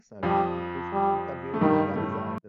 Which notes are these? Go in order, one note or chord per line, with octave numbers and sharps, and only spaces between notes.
F2 F3 G3
G3
A3
G2 D#3 G3
A2 A3